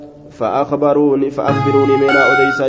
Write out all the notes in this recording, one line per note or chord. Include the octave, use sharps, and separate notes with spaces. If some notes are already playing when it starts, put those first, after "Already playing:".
A2 C#3 G#4
F#5 F6 F#6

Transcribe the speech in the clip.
فأخبروني فأخبروني من أوديسا